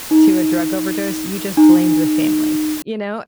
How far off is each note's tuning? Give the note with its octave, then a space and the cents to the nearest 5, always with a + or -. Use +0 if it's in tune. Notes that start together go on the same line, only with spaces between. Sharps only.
D#4 +15
D#4 -20